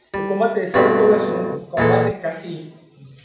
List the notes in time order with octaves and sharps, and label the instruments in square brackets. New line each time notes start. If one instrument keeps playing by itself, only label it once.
[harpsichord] G3
G2 B2 A3 C4 B5
A#2 E3 G#3 A4